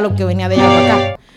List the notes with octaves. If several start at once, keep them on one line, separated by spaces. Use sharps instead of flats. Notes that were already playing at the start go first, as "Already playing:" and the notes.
G2
B2 G4 C#5 D5 F5 A#5